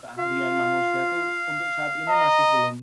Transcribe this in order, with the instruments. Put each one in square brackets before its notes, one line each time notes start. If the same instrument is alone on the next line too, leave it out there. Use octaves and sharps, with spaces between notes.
[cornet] F4 [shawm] F5
[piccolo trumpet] D#5 [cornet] A#5